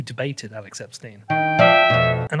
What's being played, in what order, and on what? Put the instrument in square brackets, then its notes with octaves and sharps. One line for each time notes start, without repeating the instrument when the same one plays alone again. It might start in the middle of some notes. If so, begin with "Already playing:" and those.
[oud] D#3 [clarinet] G5
[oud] F3 D5 [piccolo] E5
[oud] F2 B2